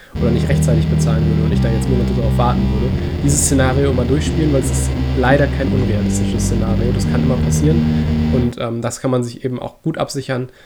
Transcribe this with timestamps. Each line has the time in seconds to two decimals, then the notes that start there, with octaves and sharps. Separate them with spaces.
0.15 D#2 D#3 G3
0.49 D#2 D#3 G3
0.83 D#2 D#3 G3
1.17 D#2 D#3 G3
1.52 C2 C3 G3
1.86 C2 C3 G3
2.20 C2 C3 G3
2.55 C2 C3 G3
2.89 F1 D#2 C#3 F3
3.23 F1 D#2 C#3 F3
3.57 F1 D#2 C#3 F3
3.92 F1 D#2 C#3 F3
4.26 C#2 C3 F3 C4
4.60 C#2 C3 F3 C4
4.95 C#2 C3 F3 C4
5.28 C#2 C3 F3 C4
5.63 G#1 G2 G3
5.97 G#1 G2 G3
6.32 G#1 G2 G3
6.66 G#1 G2 G3
7.00 F1 D#2 D#3 A#3
7.34 F1 D#2 D#3 A#3
7.69 F1 D#2 D#3 A#3
8.03 F1 D#2 D#3 A#3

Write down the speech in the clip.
oder nicht rechtzeitig bezahlen würde und ich da jetzt Monate darauf warten würde. Dieses Szenario immer durchspielen, weil es ist leider kein unrealistisches Szenario. Das kann immer passieren und ähm, das kann man sich eben auch gut absichern,